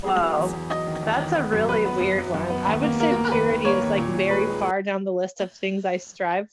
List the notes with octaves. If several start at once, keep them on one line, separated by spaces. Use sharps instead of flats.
B3 G#4
F#3
E2
E2
F#3 D#5
D#3
E2
D#3
B3
F#2
F#2 B4
B3
F#2
F#2
F#2
B3
D#2
A#3
A#3 A#4
A#3
D#2 B4
D#2
A#3 C#5
D#2
A#2
A#2
G#3 B4
G#3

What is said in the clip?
Whoa. That's a really weird one. I would say purity is like very far down the list of things I strive